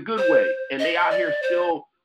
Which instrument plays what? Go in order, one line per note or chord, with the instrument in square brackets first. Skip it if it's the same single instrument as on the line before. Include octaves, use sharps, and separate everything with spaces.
[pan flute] C5
D#5
D5
C5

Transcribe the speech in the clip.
good way. And they out here still